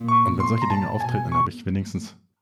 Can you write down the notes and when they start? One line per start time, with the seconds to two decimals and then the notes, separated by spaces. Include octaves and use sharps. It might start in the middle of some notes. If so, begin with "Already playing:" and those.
Already playing: A#2
0.08 C#6
0.40 C6
0.62 A#5
0.70 A5
1.00 B2 G#5
1.32 C#6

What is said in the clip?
Und wenn solche Dinge auftreten, dann habe ich wenigstens